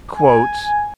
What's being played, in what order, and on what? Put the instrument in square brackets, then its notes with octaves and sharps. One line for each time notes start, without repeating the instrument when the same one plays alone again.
[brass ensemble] G#5